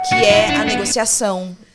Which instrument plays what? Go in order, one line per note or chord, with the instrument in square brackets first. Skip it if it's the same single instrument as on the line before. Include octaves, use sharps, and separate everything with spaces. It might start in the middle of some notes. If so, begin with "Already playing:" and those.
Already playing: [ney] F#5
[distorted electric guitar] F#4
E4
D4
B3